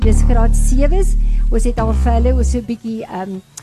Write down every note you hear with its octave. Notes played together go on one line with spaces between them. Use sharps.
D1
C2